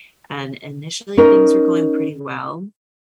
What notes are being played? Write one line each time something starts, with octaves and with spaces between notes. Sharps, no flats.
C#4 D#4 A#4